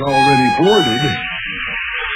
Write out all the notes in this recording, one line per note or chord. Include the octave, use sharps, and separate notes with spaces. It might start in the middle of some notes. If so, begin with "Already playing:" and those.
G#5
F#5